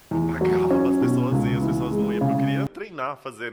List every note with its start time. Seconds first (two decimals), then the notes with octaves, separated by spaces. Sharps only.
0.11 E2
0.41 F#3
0.70 C#4
1.01 B2
1.32 C#2
1.62 E3
1.91 G#3
2.21 C#3